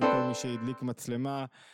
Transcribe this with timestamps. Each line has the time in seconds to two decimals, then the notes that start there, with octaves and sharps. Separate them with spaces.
0.01 C4 D4 A4 B4